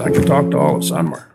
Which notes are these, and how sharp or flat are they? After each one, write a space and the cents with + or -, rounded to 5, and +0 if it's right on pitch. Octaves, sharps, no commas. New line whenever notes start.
F3 +0 C#4 -15 A4 -15